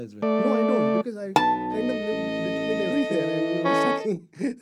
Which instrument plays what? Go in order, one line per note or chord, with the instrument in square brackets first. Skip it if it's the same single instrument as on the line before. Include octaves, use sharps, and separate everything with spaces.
[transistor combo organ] A3 D5
[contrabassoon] B1 [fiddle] B3 [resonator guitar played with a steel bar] A5
[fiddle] A4 D#5
[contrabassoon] A1
E3
[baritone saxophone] C#4 [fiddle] A4 D#5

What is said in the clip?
as well. No, I don't because I kind of lived a little bit everywhere, and we were studying.